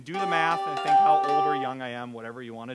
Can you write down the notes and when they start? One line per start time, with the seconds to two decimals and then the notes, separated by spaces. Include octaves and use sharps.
0.14 G4 D5
0.51 G4 D5
0.77 F5
0.87 G4 D5 G5
1.23 G4 D5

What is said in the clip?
do the math and think how old or young I am, whatever you want to